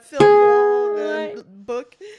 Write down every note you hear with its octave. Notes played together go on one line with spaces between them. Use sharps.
G#4